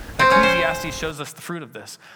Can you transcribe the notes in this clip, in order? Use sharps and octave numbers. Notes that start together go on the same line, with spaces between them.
C4
C#4
C5